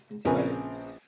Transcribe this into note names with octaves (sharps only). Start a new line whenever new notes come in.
A#1 C#3 C4 A#4 B4 G#5